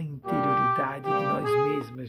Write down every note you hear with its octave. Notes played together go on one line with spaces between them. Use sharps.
A#2 G3 A#3 G4
C3 G3 A#3 G4
G#4